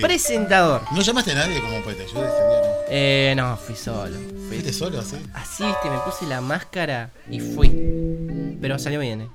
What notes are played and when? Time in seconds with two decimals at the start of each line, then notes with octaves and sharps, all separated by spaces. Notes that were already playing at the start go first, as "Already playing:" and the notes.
0.25 D5
0.36 F#3
0.50 E5
0.64 C#6
0.86 A5
1.42 A#4
2.16 D4 D5 D#5
3.86 G3
5.61 C#5 D5 F#5 A5 B5 D#6
7.27 A#1
7.68 E3
8.28 C#2
8.59 B1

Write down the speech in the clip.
presentador. ¿No llamaste a nadie como para que te ayude este día? No. Eh, no, fui solo. Fui ¿Fuiste solo así? así, viste, me puse la máscara y fui. Pero salió bien, ¿eh?